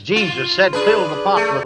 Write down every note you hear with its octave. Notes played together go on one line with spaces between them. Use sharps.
F4
D4 G#4 B4
A3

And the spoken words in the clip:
Jesus said, fill the pots with